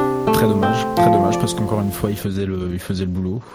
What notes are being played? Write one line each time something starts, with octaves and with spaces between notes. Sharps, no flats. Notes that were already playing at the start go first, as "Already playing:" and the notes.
Already playing: C3 D4
A3
C4
F3
D5